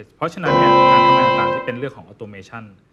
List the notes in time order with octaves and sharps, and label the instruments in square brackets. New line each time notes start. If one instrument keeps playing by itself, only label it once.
[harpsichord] C#2 A#2 [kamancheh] C4 B5 [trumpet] C5